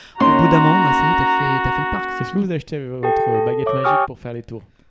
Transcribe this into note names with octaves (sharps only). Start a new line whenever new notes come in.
A#3 C#4 D#4 F#4 A#5 C6
G4 A4 G5
A4
C#5 E5 D6
G4 G5 G#5 C#6 D#6 F6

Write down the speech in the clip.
au bout d'un moment, bah, ça y est, t'as fait, t'as fait le parc. Est-ce que vous achetez votre baguette magique pour faire les tours?